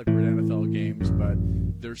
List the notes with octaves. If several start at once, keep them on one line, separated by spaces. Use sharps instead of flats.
A2 E3
A1 F#2